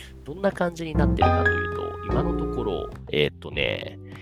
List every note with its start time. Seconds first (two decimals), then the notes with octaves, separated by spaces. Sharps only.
0.94 C2 A2 F3
1.21 F2 B3 G#4 D#5 G5 D#6 A6
1.46 G#6
2.09 A#1 D3 F3 F#4